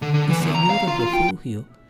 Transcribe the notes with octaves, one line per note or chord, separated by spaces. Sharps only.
D3
D3
E3
E2
A#5
F5
F4
F4
G5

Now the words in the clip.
y seguro refugio